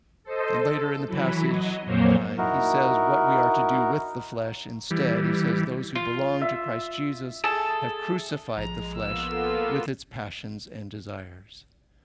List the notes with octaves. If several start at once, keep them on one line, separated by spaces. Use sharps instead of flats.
A4 C5 D#5
A4
E3 F#3 B5
F#3 D#5
F2 A#2 F#3 A#3 C5 C#5
D#4 E4 F#4 A#4
E3 G3
F4
E5
G#4 A4 A5
A#1 F3 G#3 A#5
A#3 B3 F4 E6
A4